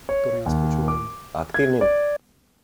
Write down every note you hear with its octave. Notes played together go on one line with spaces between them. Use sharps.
C#5
D#2
D6
G#6
D5